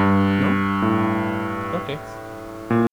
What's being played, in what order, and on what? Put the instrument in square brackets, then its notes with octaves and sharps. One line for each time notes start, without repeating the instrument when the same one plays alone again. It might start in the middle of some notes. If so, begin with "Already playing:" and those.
Already playing: [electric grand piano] G2
A2
A#2